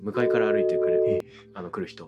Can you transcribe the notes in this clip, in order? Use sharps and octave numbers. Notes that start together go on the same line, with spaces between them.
F#4 A4 D#5
F#4 A4 D#5
F#4 A4 D#5